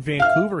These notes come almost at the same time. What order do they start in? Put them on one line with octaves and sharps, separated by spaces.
F5 F6 E5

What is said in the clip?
Vancouver.